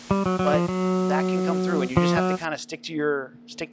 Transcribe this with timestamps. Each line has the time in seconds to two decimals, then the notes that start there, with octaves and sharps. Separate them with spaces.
0.11 G3
0.26 F#3
0.39 F#3
0.54 F3
0.68 F#3
1.97 F3
2.17 F#3